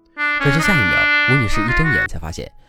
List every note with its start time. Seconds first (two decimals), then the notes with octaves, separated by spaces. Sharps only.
0.18 D4
0.40 C#4
0.59 D#4
0.63 D4
1.53 D#4
1.68 F4
1.84 F#4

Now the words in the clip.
可是下一秒，吴女士一睁眼才发现，